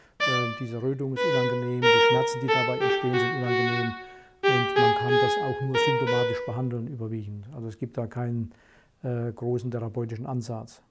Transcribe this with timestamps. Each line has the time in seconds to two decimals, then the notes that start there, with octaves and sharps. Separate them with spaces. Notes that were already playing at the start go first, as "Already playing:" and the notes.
0.20 D5
1.18 B4
1.83 A#4
2.49 A4
2.81 G4
3.14 F#4
3.46 F#4
4.44 G4
4.76 G#4
5.10 G#4
5.75 A#4
6.07 B4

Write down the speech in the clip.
ähm, diese Rötung ist unangenehm, die Schmerzen, die dabei entstehen, sind unangenehm und man kann das auch nur symptomatisch behandeln überwiegend. Also es gibt da keinen äh, großen therapeutischen Ansatz.